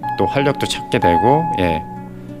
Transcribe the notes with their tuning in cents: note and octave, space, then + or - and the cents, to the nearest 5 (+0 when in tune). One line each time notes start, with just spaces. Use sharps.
G#5 +25
G#5 +30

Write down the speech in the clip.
또 활력도 찾게 되고 예.